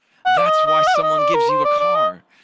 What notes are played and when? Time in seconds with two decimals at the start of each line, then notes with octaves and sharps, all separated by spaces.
0.26 F#5
0.38 D5
0.46 D#5
0.66 D#5
0.87 F#5
0.95 D5
1.03 D#5
1.18 D5
1.34 A#4
1.49 C5
1.65 D5
1.80 D5
1.95 D#5